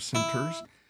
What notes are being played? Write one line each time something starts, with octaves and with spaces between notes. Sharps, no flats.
E4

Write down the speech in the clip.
centers